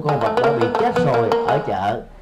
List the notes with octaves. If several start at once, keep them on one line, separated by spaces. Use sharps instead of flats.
G#3
A#3
A3
B3
A#3
B3
A3
A#3
B3
A#3
A#3
G#3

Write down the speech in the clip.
con vật đã bị chết rồi ở chợ